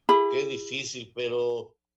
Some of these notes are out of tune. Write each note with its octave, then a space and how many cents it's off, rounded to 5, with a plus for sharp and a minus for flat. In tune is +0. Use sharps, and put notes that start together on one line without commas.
E4 +30 G#4 -40 B5 +0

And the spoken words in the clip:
qué difícil, pero